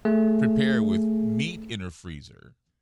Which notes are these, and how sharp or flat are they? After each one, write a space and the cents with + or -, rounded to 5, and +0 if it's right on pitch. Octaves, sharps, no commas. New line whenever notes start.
A3 +0 G#4 +0